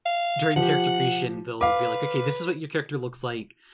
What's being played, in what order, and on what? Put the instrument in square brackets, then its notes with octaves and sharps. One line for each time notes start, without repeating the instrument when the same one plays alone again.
[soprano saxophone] F5
[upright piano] F3 G4 [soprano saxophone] F#5
[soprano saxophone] B4 [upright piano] F5 D6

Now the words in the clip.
during character creation they'll be like okay this is what your character looks like